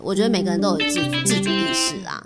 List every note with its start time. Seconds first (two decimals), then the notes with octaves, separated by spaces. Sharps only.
0.15 G3
0.37 G3
0.59 D4
0.81 D4 A4
0.98 G4
1.03 C3
1.14 E4
1.25 G3
1.31 D4
1.47 C4 E4
1.70 E4